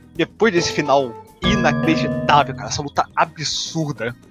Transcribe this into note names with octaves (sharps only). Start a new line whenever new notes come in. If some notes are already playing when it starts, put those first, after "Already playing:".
A4 A5
G1 D#2 C#3 D6 G#6
B3 D#5